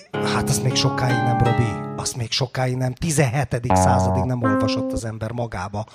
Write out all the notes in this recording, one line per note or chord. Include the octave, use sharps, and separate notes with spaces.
C#2 G#2 G#3
C#4
D4 G5 C6
G#4 E5 A#5
F#2
C4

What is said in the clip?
Hát azt még sokáig nem, Robi. Azt még sokáig nem. 17. századig nem olvasott az ember magába.